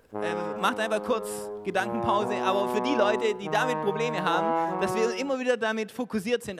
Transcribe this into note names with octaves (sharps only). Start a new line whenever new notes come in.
G#2
G#2
A#2
B2
D#3
D#3
E3
F#3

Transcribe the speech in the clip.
äh, macht einfach kurz Gedankenpause. Aber für die Leute, die damit Probleme haben, dass wir immer wieder damit fokussiert sind,